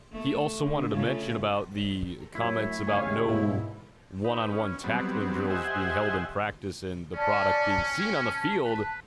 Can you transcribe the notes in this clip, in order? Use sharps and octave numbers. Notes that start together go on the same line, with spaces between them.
A3
D3
C#3 A3 F4
F#2 A3 E4
D#2 C#3 C#5 F5 G#5
G#2 B2 E4
D#4 B4
C#4
F#3 G3 B3 C4
G4 C5 D#5 E5 F#5 G#5
C#4 D5 A5
G5
A5
B4